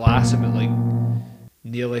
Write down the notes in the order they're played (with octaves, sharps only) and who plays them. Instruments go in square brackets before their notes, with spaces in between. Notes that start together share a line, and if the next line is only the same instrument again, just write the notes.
[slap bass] A#2 F#3 A#3 B3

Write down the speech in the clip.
lasts about like nearly